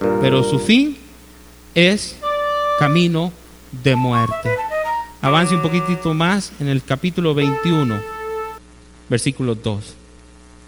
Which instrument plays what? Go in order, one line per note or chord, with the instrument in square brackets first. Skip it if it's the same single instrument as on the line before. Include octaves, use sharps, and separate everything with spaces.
[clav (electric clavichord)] G2 A#2 [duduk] A#4
[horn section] D5
[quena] A5
C#6
E5
B4
A5
D#5
A#5
[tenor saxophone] F#3 [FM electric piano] D6
[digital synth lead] A4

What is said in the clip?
pero su fin es camino de muerte. Avance un poquitito más en el capítulo 21, versículo 2.